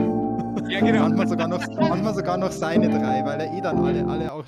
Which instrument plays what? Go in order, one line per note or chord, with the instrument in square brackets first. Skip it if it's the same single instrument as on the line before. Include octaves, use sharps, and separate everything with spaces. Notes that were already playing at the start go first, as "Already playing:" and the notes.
Already playing: [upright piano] A#1 A2 F3 A3 D4 G5
A2 A3 C4 D#4 F5
C2 C3 D#3 G3 D#5
A2 A3 D4 D#5
G5
G5
D2 C3 F3 G5